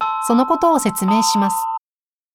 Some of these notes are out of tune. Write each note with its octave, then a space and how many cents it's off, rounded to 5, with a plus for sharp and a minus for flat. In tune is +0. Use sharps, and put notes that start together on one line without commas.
A5 +0 C6 -5 E6 +0
A5 +30 C6 -45 D#6 +0